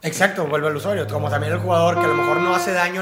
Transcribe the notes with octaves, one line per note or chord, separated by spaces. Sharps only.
G#2
F4